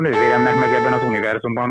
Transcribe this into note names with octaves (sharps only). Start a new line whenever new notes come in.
A4